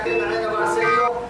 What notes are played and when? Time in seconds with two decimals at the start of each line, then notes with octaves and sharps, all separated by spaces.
0.06 F4 E7
0.59 F4 A#4 A5 F6
0.81 D6 D#6 G6 B6 C7 D7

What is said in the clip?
كي معينا برسيو